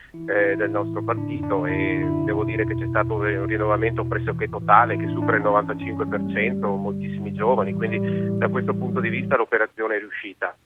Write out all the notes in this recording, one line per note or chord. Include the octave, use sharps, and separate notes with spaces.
E3 E4
A2
E4
E3
A2
E3
A2
D3 D4
F#2
D4
D3
F#2 E4
D3 F#4
F#2 E4
B2
E2
B2
E2
B2
E2
B2 E4
E2
B2
E2 F#4
B2
E2
E3
A2
E3
A2 E4
E3
D4
A2
D4
E3 C#4
G2
E3
G2 C#4
E3
G3
G2
A3
D3 G3
G2
D3
G2
D3
G2
E3 G3
A2
E3
A2 G3
E3
A2
E3
A2
E3
A2 F#3
E3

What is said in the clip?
eh, del nostro partito e devo dire che c'è stato un rinnovamento pressoché totale che supera il 95%, moltissimi giovani, quindi da questo punto di vista l'operazione è riuscita.